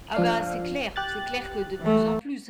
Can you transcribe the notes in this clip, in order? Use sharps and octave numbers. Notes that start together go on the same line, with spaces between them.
F3 D4 F5
G4 F#6 A6
E3 A3